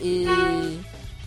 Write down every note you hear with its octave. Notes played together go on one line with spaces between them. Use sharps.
F#4